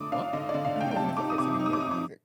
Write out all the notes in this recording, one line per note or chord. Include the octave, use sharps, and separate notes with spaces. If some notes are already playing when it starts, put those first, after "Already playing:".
Already playing: D3 A3 D6 D#6
D4 F5
D3 D#5
D5
D3
F5
A3 G5
G5
C3 A5
D#4 D6
D#6
C3 D6
D#4
D#6
D6
D#4 D#6
D6